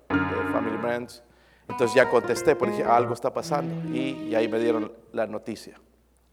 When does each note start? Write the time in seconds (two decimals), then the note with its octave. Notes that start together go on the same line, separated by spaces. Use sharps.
0.10 F#2 D3 F6
1.70 B3
1.83 B3
2.04 A#4
2.24 F4
2.36 C5
2.63 G#3
2.86 A#4
2.98 A#2
3.35 E3
3.78 D#4